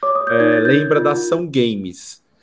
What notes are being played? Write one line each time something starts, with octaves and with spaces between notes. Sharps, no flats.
C#5 D6
D#6
C#5
G6
D#4 G#6
A6
A#4
G6
A#4
F4
F4